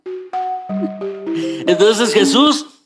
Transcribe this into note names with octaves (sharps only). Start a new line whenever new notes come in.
F#4
F#5
G3
G4
E4
C5
D#5
A4
C#4